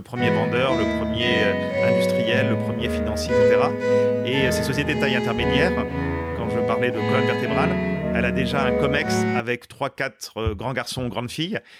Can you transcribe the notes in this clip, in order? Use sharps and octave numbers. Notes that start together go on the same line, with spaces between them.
G#2 E3 G#3 B3 F#4
D#2 D#3 A3 E4
F#2 C#3 G#3 B3 D#5
G#2 F#3 B3 C#5
A2 G#3 B3
D#2 D#3 G#3
A2 G#3 B3 B4
A2 G#3 B3 B4
E2 D#3 G#3 B3 A4
B2 A3 G#4
D#2 C#3 F#3 B3
E2 C#3 E3 B3
A2 G#3 B3
A2 G#3 B3 G#4
E2 C#3 F#3 A3
D#2 D#3 F#3
D#2 C#3 G#3 B3
A2 F#3 A3 F#4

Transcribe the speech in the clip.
premier vendeur, le premier euh, industriel, le premier financier, etc. Et ces sociétés taille intermédiaire, quand je parlais de colonne vertébrale, elle a déjà un COMEX avec trois, quatre euh, grands garçons, grandes filles,